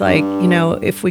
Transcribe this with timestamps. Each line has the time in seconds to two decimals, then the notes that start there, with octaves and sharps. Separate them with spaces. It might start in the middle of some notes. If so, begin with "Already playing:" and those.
0.06 G2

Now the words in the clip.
like, you know, if we